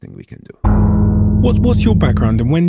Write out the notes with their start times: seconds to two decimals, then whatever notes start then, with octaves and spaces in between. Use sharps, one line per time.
0.64 G1 E2 G#2